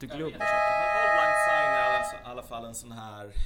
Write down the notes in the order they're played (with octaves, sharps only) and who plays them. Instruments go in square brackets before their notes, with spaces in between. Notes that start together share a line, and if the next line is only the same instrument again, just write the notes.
[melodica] D#5 E5 G#5